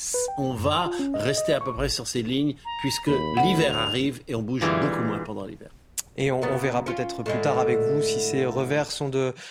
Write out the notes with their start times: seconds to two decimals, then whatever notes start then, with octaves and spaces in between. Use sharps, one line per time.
0.14 B4
0.28 G5
0.58 F#2
0.73 C6
0.86 F4
0.99 C#4
1.14 D#5
1.38 D#5
1.61 C#6
1.77 G#1
2.65 A#5
3.06 D#2 B5
3.37 D2 F#5
3.70 F7
4.61 A#2 D3 E3 G3 G#3
6.42 F#2 C#3 B3
6.86 C#4 F4
7.26 A2 D3 G#3